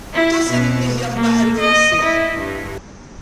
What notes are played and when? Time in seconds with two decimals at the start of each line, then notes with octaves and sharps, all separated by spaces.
0.13 E4
0.50 B2
1.15 A#3
1.60 D#5
2.02 E4
2.37 G2